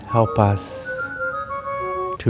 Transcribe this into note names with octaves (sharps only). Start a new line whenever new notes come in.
D#4 C#6
A#4 D#6
C#4
C#4
C5
C5 F#6
F6
C#4
F#6
C5 F6
C#5 D#6
C#5 C#6
C#5 C#6
F#4
F#4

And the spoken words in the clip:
help us to